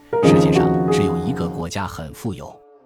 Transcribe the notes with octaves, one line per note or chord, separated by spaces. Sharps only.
A#4
D#2 C#3 F3 C4 D#4 G#4
F#4
G#4